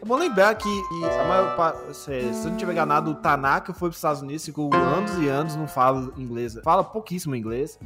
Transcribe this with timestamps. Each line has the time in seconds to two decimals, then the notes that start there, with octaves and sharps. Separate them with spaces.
0.17 C4 D#5 E6
0.62 C6
1.03 B2 D5 E5
2.21 A3 F#4
4.72 F3 C6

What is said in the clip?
é bom lembrar que, a maior parte, se, se eu não tiver enganado, o Tanaka foi para os Estados Unidos, ficou anos e anos não fala inglês, fala pouquíssimo inglês.